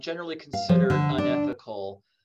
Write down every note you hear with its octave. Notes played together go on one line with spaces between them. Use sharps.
F5
F3
D3
D4